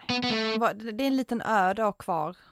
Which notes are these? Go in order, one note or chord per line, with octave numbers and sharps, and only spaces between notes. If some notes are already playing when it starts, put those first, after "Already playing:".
B3
B3
A3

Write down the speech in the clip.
Det är en liten ö då kvar